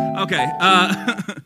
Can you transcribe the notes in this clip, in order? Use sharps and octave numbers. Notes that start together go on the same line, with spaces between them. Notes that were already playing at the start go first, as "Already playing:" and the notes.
Already playing: D#3 A3 C4 F#4 E5 G5
F#5 A5
G3 D#4 G4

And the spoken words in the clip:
Okay. Uh,